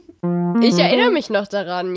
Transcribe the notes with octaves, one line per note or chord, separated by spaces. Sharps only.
F3
A#3
F3
B3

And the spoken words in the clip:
Ich erinnere mich noch daran.